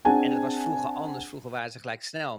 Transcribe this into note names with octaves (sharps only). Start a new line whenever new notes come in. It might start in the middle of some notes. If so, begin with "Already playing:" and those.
C4 D4 G#4 F#5 G#5 A5